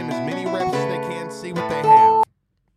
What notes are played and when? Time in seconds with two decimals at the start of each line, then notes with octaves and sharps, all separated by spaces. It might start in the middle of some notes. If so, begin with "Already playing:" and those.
Already playing: B2 B3
0.11 E4
0.31 C#4
0.46 E4
0.60 F#4
0.72 C#3 A3 B4
1.56 A2 A3 B4
1.70 B4
1.83 A4
1.97 A4